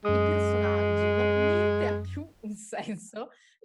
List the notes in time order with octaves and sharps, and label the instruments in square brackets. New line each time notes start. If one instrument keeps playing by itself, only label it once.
[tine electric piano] F#2 D#6 [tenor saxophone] G#3